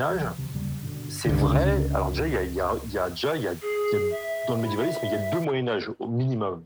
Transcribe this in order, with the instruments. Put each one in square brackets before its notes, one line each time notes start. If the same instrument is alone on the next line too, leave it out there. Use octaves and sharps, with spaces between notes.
[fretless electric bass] C2 F3
D1 C3 E3
D#2 G#2 C#3 G3
G2 B2 D3
C#2 D3
[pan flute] G#4
E5
E4
E5